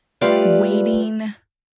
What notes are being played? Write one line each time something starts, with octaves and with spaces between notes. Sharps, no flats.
G3 A3 F4 G4 B4 D5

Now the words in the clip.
waiting